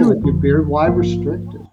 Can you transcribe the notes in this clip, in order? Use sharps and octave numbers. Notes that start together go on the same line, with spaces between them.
G1 F2 D3 F3
A#1 G#2 F3 A#3 F4